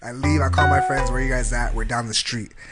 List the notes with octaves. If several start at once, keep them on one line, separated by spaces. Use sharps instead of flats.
F2 G3
F#4 F#5
D1 C4 B4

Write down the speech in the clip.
I leave. I call my friends. Where you guys at? We're down the street.